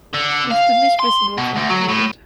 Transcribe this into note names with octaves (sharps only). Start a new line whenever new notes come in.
D3
F5
C6
B2
D2
F#3
A2